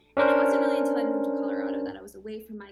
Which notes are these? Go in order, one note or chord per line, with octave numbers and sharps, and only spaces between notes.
C#4 D4 A#4 C5